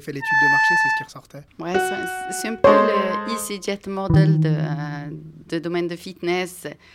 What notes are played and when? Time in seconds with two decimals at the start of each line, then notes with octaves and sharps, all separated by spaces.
0.23 A5
1.74 F#4
2.64 G#3 A4 C5 C#5
4.10 D#3 E3